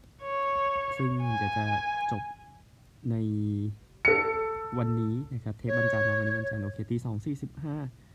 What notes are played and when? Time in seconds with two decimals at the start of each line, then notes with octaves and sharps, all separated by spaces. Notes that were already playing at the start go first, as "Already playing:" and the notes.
0.22 C#5
1.21 G#5
4.05 A4 C#7
5.68 C#5